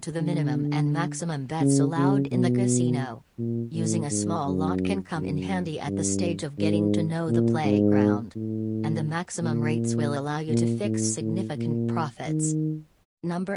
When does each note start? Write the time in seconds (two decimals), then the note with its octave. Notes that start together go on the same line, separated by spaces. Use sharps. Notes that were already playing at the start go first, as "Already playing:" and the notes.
0.19 D3
1.60 C#3
1.97 C#3
2.32 B2
3.39 A#2
3.74 A2
4.10 G#2
4.46 F#2
5.15 F#2
5.86 G2
6.58 G#2
7.29 A#2
7.64 G#2
8.35 A2
9.42 A#2
10.49 A#2
10.84 A2
11.20 A2
11.55 A#2
12.26 D#3